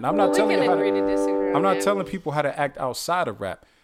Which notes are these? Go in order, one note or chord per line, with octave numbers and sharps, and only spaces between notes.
D4 G4 B4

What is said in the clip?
Now I'm not well, telling you how to. to. I'm not that. telling people how to act outside of rap,